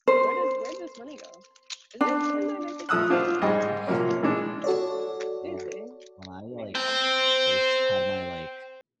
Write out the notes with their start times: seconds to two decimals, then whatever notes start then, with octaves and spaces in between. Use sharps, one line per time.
0.08 C5
2.01 D4
2.89 F3 A3 D#6 E6 F#6
3.10 D4 F4 F#4 C5
3.42 G#2 G3 G#4 D#5 G5
3.87 C3 F3 F#3 A#3 C#4
4.23 E3 G#3 D4
4.64 F#4 A4 C#5 D5
6.75 C5 G5